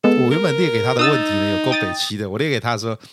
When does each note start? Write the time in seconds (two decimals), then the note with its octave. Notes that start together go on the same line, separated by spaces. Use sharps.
0.04 G#3 B3 A4
0.31 A#4
0.99 D#4 D#6 E6 A6
1.71 G5 D#6 A6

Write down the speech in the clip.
我原本列给他的问题呢，有够北七的，我列给他说，